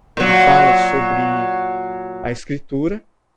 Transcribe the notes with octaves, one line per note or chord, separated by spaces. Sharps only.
A#2 F#3